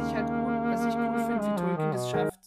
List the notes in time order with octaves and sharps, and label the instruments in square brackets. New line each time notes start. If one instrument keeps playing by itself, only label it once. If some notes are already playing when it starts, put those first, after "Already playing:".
Already playing: [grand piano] D#2 C#3 [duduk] A#3
[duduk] G#3
F3
D#3
B2
[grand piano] D#3 G#3 D#4 A#4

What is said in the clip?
ich halt gut, was ich cool finde, wie Tolkien das schafft,